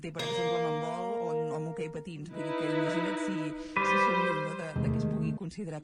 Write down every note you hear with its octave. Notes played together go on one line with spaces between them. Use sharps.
A#3 A#4
D#4 E4 B4
G3 B4 C5
E2 C3 D#3 G#3 A3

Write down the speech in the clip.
té, per exemple, amb handbol o, o amb hoquei patins. Vull dir que imagina't si, si som lluny no? de, de que es pugui considerar